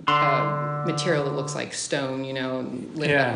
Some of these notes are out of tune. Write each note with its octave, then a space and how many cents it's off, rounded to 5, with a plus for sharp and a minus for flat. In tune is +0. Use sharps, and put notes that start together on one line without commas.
D3 +0 C6 +0